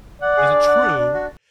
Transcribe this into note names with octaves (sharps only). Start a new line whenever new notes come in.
D5 F#5
G#4
D4
F#5
D4
D4
F#4